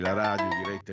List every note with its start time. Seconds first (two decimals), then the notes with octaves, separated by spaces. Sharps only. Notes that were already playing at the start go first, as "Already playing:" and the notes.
0.05 C3
0.24 A5
0.38 E4
0.51 A#5
0.65 C#6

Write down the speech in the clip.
la radio diretta